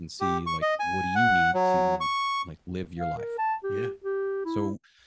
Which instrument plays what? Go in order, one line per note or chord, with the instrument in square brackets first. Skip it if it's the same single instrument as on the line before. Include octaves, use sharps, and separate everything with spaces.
[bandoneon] G4
C#6
D#5
G#5
F#5
F#3
C#6
[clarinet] F5
A#4
A5
G4
G4
E4